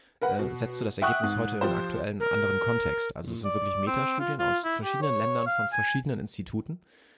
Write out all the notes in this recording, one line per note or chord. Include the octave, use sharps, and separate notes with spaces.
A#4 B4 F#5
B2
E5 F#5 G5 C#6 D#6 F#6
G#2
F3 F4 G4 C5
A#4
D5
C4
F4
F4
E4
G4
C#5
F5
G#5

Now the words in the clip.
äh, setzt du das Ergebnis heute in einen aktuellen anderen Kontext. Also es sind wirklich Metastudien aus verschiedenen Ländern von verschiedenen Instituten.